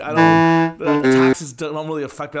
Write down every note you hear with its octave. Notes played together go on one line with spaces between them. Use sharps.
E3
D3
C3